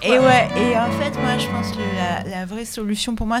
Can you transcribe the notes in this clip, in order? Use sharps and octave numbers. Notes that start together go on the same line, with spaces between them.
D2 D3 F#3 C#5
F#2 E3 B3 D5
G2 E3 A3 C#5
E2 D3 A3 C#4 B4
G2 F#3 A3
G2 F#3 A3 B4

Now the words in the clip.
Et ouais, et en fait, moi, je pense que la, la vraie solution pour moi,